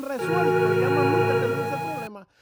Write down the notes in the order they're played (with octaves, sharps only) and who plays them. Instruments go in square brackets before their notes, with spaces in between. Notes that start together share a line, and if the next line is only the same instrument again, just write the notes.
[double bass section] A2 C#3 E3 [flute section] F#4 [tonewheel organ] A#4 [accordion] G#5